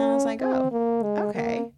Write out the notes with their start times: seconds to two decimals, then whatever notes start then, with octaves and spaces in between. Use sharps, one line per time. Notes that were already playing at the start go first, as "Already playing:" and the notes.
Already playing: C#4
0.40 C4
0.71 A#3
1.03 G#3
1.35 A#3